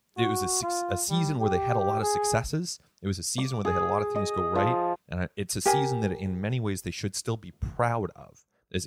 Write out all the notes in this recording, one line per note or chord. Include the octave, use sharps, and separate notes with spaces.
F#4
F4
G3
G4
G#4
D6
G#4
D#5
F3
G4 A#4 G#5